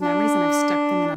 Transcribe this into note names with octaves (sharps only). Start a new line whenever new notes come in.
D4